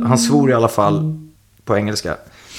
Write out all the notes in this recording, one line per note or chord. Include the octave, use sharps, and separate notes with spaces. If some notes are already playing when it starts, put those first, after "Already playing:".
Already playing: A#3
D#3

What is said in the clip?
Han svor i alla fall på engelska.